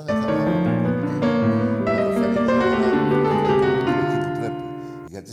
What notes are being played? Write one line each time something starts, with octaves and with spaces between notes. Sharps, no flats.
A3 D5
D#3 C#5
F3
A#2
B3
D3
A#3 C#5
A2
B3
G3
E5
G3 D#5
A#3
D5
A#3 D5
C5
A#3
F#4
A3 G4
F#4
D3
B3 G4
A4
G#3 G#4
G#4
C3 G4
F#4
C3
F#4
D3 F4